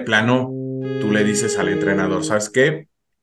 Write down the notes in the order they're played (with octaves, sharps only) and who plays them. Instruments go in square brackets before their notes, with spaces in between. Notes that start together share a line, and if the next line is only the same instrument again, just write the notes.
[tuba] C3
[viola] G#4
[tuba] D#3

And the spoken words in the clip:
plano, tú le dices al entrenador, ¿sabes qué?